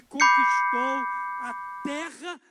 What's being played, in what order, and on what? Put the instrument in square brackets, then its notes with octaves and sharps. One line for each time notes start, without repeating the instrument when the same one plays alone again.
[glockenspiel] B5 D6 G6 C7 C#7